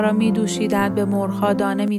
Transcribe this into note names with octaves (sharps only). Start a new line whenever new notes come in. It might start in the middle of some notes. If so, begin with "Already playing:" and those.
Already playing: G2
F3
C4
A2
G3
C4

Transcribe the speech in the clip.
را می دوشیدند به مرخا دانه می